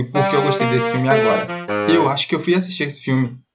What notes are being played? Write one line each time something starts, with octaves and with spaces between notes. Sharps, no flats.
G3
A#3
A3
F3
G#2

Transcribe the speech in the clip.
o porquê eu gostei desse filme agora. Eu acho que eu fui assistir esse filme